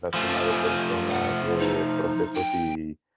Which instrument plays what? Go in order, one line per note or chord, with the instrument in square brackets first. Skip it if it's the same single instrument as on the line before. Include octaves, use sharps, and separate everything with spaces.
[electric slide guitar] F3 A3 [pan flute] G#5
[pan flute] F#5
D#4
G5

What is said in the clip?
la suma de personas, de procesos y,